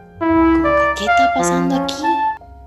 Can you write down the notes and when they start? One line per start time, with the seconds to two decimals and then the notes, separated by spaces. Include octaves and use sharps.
0.21 E4
0.64 D5
1.08 F5
1.39 F3
1.73 C#4
2.03 A5